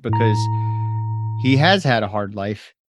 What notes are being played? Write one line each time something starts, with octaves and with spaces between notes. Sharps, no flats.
A2 A#5